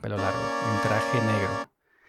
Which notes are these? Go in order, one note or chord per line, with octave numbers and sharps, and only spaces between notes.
A#3 C#4 C#5 D5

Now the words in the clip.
pelo largo y un traje negro.